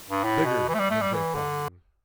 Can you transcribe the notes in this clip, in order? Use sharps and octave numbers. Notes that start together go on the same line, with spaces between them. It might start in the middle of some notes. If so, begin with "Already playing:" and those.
G2
A2
B2
E3
A3
G3
A3
G3
E3
D3